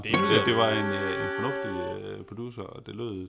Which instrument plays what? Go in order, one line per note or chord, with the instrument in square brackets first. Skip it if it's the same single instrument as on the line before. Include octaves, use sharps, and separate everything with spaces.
[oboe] C#4 [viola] G4 [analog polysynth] C#5 A5 F#6 [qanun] C#6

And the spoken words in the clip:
Det men lyder- det, det var en, øh, en fornuftig øh, producer, og det lød